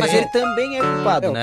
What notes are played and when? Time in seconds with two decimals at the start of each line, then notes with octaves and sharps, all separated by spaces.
0.08 G#5
0.42 F5 D#6 F6
0.80 D3 F#3 E6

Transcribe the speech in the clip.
Mas ele também é culpado, É, o né?